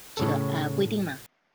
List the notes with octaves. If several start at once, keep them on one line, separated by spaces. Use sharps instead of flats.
A2 C#3 A4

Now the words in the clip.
这个呃规定吗？